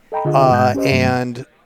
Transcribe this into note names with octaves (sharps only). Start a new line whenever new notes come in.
A4 D#5 G5 A#5 B5
D3 F4 G#4 D#5 F#5
G#2 G#3 F#6 G6
C#4 G4 C5 D#5
G2 F#3 A3